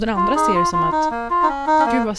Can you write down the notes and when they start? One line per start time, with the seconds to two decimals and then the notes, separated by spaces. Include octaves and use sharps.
0.16 F4
0.35 D#4 G#4
0.54 F4
0.74 F4
0.92 D#4
1.11 A#3
1.30 F4
1.43 D#4
1.49 C#4
1.67 D#4
1.80 C#4
1.86 A#3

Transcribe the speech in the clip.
den andra ser det som att gud vad